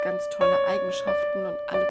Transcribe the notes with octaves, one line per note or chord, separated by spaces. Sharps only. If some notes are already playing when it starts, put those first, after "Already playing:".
Already playing: D5
C#5
D5
D5